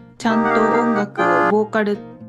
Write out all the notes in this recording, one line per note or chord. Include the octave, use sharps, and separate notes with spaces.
A#3 D#4 G4 E5
F#5
F5
F5
F#5
D4 F4 G#4 G5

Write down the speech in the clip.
ちゃんと音楽をボーカル